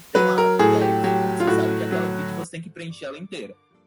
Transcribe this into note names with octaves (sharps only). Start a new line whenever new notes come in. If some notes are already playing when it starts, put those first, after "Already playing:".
F#3 B4
A#4
A2 G#4
G4
F#3 G4
F4
A2 F#4
F#3